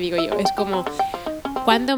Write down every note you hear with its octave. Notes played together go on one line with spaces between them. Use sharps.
E5
G#3
G5
G4
C4
D3
G5
F3
D#4
C#4
C4
G4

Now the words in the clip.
digo yo. Es como cuando